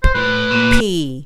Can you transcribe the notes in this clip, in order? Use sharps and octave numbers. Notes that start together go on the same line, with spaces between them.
C5
A2 B4
A#2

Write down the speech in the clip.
p。